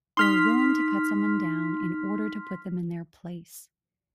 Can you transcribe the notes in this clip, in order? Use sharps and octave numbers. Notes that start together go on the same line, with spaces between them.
D#4 C6 F6 B6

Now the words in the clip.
or willing to cut someone down in order to put them in their place.